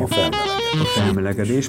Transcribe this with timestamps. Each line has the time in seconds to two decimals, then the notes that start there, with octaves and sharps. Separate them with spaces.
0.12 E4
0.33 G#4
0.46 G4
0.60 A#4
0.73 D#3
0.85 B4
0.99 G#2